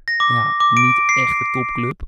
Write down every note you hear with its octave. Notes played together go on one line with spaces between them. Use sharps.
A#6
D6
D6
D7
C7